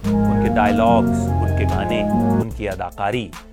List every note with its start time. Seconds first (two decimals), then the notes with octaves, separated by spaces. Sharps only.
0.03 G#1 G#2 F3 G#3 A#4
0.13 G#5
0.24 G#5
0.34 F#5
0.44 F#2 D#3 A#3 F5
0.86 F2 C3 F#3 A#3
1.28 F2 C3 D#3 G#5
1.70 G#2 F3 G#3
2.11 G#2 F#3 A#3